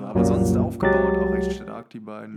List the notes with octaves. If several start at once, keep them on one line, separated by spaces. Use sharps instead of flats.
C2 F#2 A#2 F#3 G3 A#3
C2 F#3 G#3 G4 A6